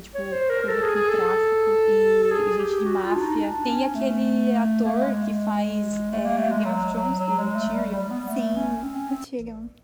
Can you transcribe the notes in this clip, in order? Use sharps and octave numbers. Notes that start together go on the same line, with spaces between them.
C#5
C5
A#4
A#4
A4
G#4
G#4
A4
A4
G#4
G4
F#4
F4
D4
D#4
D4
C#4
A3
A#3
A3
G#3
A3
A#3
A3
G#3
F#3
F#3
F#3
G#3
A3
G3
G3
B3
A3
C#4
C4
C#4
C4